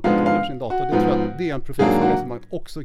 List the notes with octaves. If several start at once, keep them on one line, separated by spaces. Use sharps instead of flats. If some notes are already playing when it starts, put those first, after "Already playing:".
G#2 F3 G#3 B3 D4 F5
F5
F#4
G#2 F3 B3
G#2 F#3 A#3 D4 G#4
F#4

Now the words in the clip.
kontroll över sin data. Och det tror jag att det är en profilfråga som man också